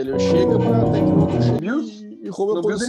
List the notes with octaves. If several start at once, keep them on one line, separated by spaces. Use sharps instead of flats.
F#2 B4
E3 B3 B4
B1 A#4
A#2 A#3
G#1
F#2 D#3
E2
B2 A#3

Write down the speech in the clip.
Ele chega para até que o outro chegue e, e rouba a posição.